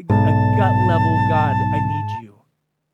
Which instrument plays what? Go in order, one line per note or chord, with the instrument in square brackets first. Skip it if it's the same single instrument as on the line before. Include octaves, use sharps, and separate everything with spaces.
[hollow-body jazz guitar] B1 [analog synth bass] G#2 [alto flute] A5